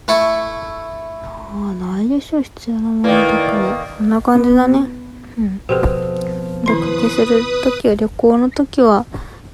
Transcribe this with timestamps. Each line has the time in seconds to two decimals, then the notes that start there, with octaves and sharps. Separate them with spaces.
0.08 A3 E4 A4 C#6
3.04 D#3 E3 A#3 D5
4.35 B3
5.69 B2 F3 C4 G4 A4
6.66 D#3 E4 B4 C6 D#6